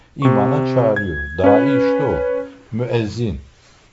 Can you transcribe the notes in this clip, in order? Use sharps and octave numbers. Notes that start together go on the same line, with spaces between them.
C3 C#6
G#6
C#4 B4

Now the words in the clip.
İmana çağırıyor. Dai işte o. Müezzin.